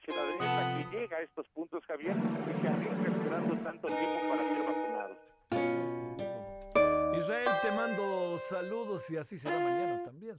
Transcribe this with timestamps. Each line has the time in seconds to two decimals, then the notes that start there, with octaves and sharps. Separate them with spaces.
0.10 F4 C5 G#5 C6
0.40 C3 F3 B3 A4 F#5 D#6
2.00 D3 E3 F#3 G3 A3 A#3
3.87 D#4 A#4 B4 G#5
5.52 B2 C#4 F4
6.19 G3
6.75 D#2 D5
7.46 G4 C5 D5 C6
9.45 F4